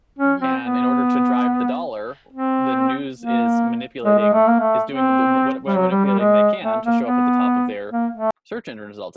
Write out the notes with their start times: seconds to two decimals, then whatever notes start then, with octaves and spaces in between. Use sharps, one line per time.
0.19 C#4
0.40 C4
0.61 B3
2.33 C4
3.19 A#3
4.05 G#3
4.19 G#3
4.33 A3
4.47 A#3
4.61 A3
4.90 C4
5.67 G3
5.76 F#3
5.91 G3
6.05 G3
6.19 G#3
6.63 A3
6.84 A#3
7.05 B3
7.92 A#3
8.13 A3